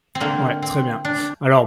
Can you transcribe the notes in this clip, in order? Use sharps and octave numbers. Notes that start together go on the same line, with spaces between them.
C4
D3 A3 A#3
C4
D4